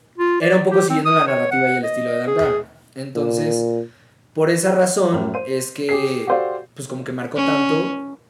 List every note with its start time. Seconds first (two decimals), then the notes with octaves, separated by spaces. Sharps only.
0.18 F4
0.41 D5
0.71 G4
0.90 C4
1.06 D#6
1.27 C#5
1.51 F#5
1.83 D#5
2.27 G#4
3.15 A#2
5.12 F#2 A2 C#4
5.34 C5 D#7
5.89 G4 G#4 C7
6.27 F#4 G4 A4 C5 D5 F5
7.36 C#4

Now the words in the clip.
era un poco siguiendo la narrativa y el estilo de Dan Brown. Entonces, por esa razón es que, pues como que marcó tanto